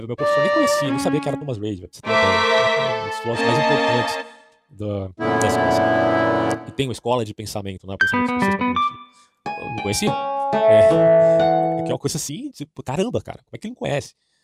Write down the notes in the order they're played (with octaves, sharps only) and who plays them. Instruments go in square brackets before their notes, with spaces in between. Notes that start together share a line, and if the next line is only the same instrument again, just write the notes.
[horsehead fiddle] D5 A#5
C#4
[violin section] A3 A#4 C5 E5 D6 B6
A4
A#3 C#4 D#5 A5
[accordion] F#2 A#2 D3 A3 B3 E4
[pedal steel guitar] G6
B3
B3
G3
B3
D6
[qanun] G#5
G5
C#4
A3
E3
F#5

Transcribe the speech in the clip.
meu professor nem conhecia, nem sabia que era Thomas Reid, você ter uma ideia. É um dos filósofos mais importantes da, da Escócia. Que tem uma escola de pensamento, né? pensamento escocês propriamente dito. Não conhecia. É, é, que é uma coisa assim, tipo, caramba, cara, como é que ele não conhece?